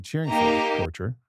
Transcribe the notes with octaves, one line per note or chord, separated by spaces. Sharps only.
A#3 D#4 G4 A#5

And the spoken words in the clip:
cheering for? Torture